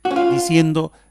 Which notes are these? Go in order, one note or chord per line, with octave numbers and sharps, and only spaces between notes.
F#4
C#4
F4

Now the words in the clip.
diciendo,